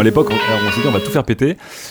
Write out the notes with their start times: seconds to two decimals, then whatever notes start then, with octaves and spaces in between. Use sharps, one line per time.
0.09 G#3
0.31 A#4
0.39 G#3 B4
0.68 G#3 C#5